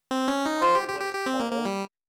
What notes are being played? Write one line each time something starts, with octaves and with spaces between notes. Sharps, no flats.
C4
C#4
D#4
F4 C5
G4
G4
G4
G4
C4
A#3
A#3
G3